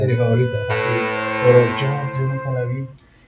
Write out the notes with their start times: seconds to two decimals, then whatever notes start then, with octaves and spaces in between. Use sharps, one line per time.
0.08 B4
0.69 A2
1.16 C5